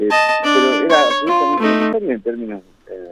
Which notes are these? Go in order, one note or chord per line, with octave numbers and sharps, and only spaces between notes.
D#5 A5
D4 D5
C#5
F4
A3 D#4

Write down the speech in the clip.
pero era absolutamente necesario en términos